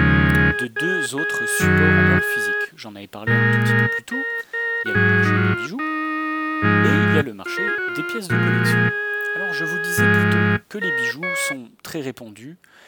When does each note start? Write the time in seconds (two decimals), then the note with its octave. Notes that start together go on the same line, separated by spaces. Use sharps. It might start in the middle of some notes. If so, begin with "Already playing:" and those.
Already playing: D#2 C#3 F3 G#3
0.35 G#4
0.76 G#4
1.18 G#4
1.60 F#2 D#3 F#3
3.27 A#2 G#3 A#4
3.69 A#4
4.11 A#4
4.53 A#4
4.86 F#4
4.95 G#2 F#3 G#4
5.25 D#4
5.37 F4
5.79 D#4
6.62 G#2 F3 G#3
7.46 F4
7.57 A#4
7.68 G#4
7.78 F#4
7.88 F4
8.30 A#2 F3 G#3 F#4
8.39 F4
8.47 F#4
8.65 A#4
8.72 G#4
9.97 G#2 F3 G#3
10.81 A#4
11.23 C#5